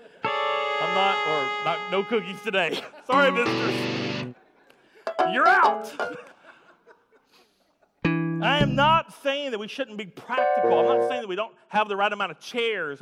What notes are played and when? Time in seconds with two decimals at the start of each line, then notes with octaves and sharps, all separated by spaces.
0.25 G#4 A4 C#5 D5
3.12 F#3 C#4 B5
3.46 D2 G2 B2 E4 G4 A4
5.07 E5
5.19 E4 F#4 B5
5.46 F#4
5.63 A3 G#4 D5
6.00 A#4 B4 F5
8.05 E3 D4
8.60 A1 C#3 G#3
10.37 C5 D5 F#5
10.63 A#2